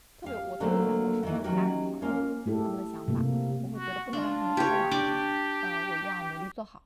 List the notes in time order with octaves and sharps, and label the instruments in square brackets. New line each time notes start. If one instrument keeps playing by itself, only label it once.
[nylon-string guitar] G4 F5
A#2 D3 F#3 A3 A#3 C4
D#3 E3
F#3 C#4 D#4 F#4 G4
A#3 C#4 F4
[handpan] A3 E4 G4 A4
C3 A3 A#3
[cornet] F#4
[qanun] D4 [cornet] F4
[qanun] G4 C#5
[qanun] D4 D5 D6 [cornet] G4